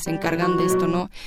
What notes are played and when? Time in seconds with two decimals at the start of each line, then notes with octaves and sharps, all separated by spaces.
0.06 G3
0.23 E3
0.41 F#4
0.59 F#3
0.70 B2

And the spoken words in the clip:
se encargan de esto, ¿no?